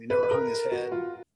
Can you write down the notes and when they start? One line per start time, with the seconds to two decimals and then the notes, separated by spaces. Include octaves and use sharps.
0.10 B4
0.23 B4
0.31 A#4
0.72 F#4
0.92 F4